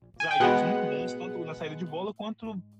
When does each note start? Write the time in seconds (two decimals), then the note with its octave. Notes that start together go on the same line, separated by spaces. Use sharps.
0.20 G#5
0.31 G5
0.40 B2 G#3 B3 F#5